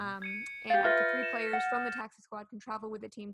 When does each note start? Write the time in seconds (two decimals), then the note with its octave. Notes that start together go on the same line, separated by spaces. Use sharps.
0.22 G#6 C#7 D#7
0.70 G4 F5 G6 A6
0.84 F4 B4 E5 F6 A6 A#6
1.23 E7
1.53 F#5